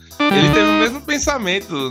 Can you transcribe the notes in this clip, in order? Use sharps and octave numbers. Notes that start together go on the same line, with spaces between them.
D4
G3
D3
D#4